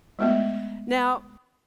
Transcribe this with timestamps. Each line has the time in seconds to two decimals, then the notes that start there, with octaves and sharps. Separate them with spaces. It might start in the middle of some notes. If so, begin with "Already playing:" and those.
0.19 G#3 A3 B3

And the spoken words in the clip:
Now,